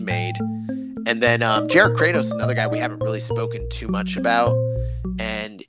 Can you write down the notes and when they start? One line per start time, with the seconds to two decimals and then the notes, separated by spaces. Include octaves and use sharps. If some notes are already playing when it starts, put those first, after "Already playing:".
Already playing: F#3
0.10 A2 G5
0.40 A3
0.69 C4
0.97 A3
1.27 A#2
1.49 D#5
1.56 D#4 D5
1.70 C5
1.84 A#2 A#4
2.00 C5
2.14 A3 C5
2.31 D5
2.43 A#2 D#5
2.58 F#5
2.65 D5
2.72 D#4 D#5
3.01 A#2 C5
3.30 A#2 A#4
3.60 A#1
3.89 F#3
4.18 C4
4.47 A#2 C5
4.76 A#1
5.05 F#3